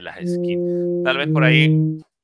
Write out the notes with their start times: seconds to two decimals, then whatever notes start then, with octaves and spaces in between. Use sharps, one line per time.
0.21 F3
1.23 D#3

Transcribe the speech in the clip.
las skins. Tal vez por ahí,